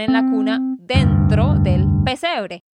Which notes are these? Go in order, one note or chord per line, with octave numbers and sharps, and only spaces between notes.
C4
F1 D2 G2